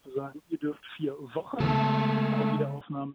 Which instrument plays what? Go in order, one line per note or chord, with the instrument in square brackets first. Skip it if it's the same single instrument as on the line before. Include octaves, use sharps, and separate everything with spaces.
[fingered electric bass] C#3 B3 [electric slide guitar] G#3 A3 A4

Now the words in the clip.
zu sagen, ihr dürft vier Wochen vor Wiederaufnahme